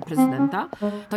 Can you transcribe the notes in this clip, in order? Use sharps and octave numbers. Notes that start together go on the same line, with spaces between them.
C4
C#4
G#3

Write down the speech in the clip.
prezydenta. To